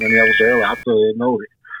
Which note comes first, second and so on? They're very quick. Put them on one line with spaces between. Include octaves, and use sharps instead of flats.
D7 C#7 A6 G#6